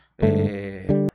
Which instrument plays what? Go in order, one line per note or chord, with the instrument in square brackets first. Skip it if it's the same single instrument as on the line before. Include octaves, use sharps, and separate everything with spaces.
[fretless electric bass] G2 D3 A3
D3 G3